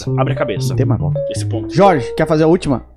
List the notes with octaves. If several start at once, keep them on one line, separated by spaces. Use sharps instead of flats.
C3
D5
C3
A#2
D3
C#5
G#2
E4
A#4